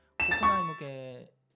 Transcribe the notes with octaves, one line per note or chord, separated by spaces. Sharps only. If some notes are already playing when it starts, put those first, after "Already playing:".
E7
A6
C#6